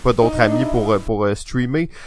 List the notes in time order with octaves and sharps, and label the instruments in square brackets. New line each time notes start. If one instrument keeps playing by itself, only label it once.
[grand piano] D#4
D4
D#4
E4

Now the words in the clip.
pas d'autres amis pour pour streamer,